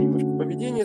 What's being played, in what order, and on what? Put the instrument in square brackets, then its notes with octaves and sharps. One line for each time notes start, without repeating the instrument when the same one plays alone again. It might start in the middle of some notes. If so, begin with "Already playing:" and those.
Already playing: [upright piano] D3 A3 C#4 F#4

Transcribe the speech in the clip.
немножко поведение